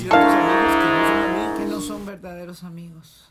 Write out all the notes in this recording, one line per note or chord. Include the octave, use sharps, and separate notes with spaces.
G#2 D4 E4 A4 A#4 F5 C#6